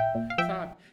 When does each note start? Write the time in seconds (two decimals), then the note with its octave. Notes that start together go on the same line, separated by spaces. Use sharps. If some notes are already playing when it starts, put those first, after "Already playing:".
Already playing: A#1 E5 G5
0.15 A#2
0.30 F5
0.38 F3 E5 G5